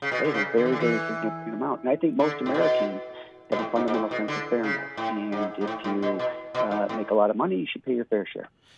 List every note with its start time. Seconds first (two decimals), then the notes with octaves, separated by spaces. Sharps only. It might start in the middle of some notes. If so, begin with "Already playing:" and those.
0.02 C#3
0.12 B2
0.24 D3
0.34 C#3
0.58 D3
0.66 E3
0.72 D3
0.80 E3
2.19 D3
2.46 A2
2.54 B2
3.52 B2
3.59 A2
3.76 G#2
3.88 G#2
3.94 A2
4.11 B2
4.28 D3
4.63 C#3
4.97 A2
5.32 G#2
5.61 G#2
5.67 A2
5.84 A2
6.02 B2
6.19 B2
6.55 B2
6.71 G#2
6.89 A2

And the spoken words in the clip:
that is a very very significant amount. And I think most Americans have a fundamental sense of fairness. And if you uh, make a lot of money, you should pay your fair share.